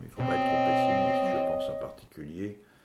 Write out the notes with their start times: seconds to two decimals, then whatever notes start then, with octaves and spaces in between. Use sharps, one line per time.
0.20 B2 C4 C#5 D#5